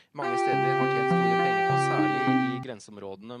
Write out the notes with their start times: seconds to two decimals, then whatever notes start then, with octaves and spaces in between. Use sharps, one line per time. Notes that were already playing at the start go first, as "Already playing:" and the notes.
0.22 F4 G4
0.52 C#3
0.81 C4
1.10 F3
1.39 F4
1.69 C#3
1.98 D#4
2.27 C3